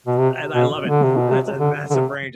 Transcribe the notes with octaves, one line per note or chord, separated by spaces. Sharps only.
B2
C3
B2
D3
C3
B2
C3
D3
D3
C3